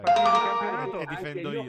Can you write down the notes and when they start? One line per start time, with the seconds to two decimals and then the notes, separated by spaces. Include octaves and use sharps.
0.07 F5
0.16 A#4
0.25 D6
0.35 A#4